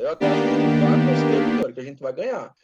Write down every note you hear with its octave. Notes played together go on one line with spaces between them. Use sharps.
D#3 A#3 B3 D4 G4